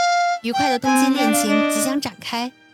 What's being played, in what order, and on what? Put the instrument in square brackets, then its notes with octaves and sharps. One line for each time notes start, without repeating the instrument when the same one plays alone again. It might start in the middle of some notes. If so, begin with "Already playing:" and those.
Already playing: [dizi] F5
G5
[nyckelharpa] C4 [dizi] G#5
[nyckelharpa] D4 [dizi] G5
[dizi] F5
[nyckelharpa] D4 [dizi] D#5